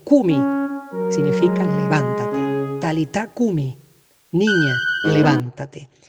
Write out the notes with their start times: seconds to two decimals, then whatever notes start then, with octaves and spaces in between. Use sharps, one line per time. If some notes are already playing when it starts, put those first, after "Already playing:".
0.24 C#4
0.93 F#3 A#4
1.39 G#3
2.32 C#3 G#4
4.47 F#6 G6
5.03 G#2
5.23 G#2 B3